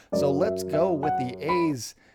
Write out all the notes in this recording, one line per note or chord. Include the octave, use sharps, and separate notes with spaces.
F#2 F#3 D5
E5
E5
F#5
B5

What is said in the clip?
So let's go with the A's.